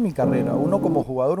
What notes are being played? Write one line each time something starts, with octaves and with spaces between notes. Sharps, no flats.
C#3 F#3 A3 B3 C#4
C4 D4
D4 E4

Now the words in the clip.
mi carrera. Uno como jugador,